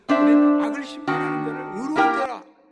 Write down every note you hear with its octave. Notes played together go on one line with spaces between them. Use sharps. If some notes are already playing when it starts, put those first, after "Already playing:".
C4 D4 C5 E5
D#3 D4 F#4 G5
A#3 E4 G4 A#4 G5